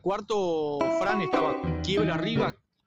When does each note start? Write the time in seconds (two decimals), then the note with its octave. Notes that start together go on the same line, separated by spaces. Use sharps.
0.81 E4
1.09 F#4
1.33 C#4 D#4 F#4 G4 B4 C5
1.64 E2 D#3
1.97 E3 D#4
2.36 C#3 G3 A#3 B3 B4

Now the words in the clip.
cuarto, Fran estaba quiebre arriba